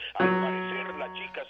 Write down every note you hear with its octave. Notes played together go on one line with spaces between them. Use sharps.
F#3